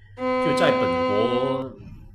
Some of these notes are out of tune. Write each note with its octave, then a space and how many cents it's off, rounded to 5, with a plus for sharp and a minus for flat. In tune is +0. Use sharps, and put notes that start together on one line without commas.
C4 -45